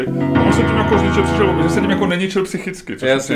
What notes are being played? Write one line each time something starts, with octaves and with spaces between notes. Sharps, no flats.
C#3 F#3 B3 E4
F#2
E2 G#2
E2
E2 C#3 E3 B3 E4
F#2 E3 G#3 C#4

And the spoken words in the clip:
A on se tím jako zničil, přišel, že se tím jako neničil psychicky, což Jasně,